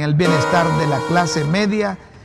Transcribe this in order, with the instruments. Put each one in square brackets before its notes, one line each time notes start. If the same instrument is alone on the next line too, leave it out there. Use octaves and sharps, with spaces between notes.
[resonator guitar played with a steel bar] D#3 C4 C#4 [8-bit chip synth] A#4 [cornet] B4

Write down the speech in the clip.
el bienestar de la clase media